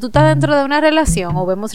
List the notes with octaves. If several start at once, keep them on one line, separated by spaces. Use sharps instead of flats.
C#3
E3
D#3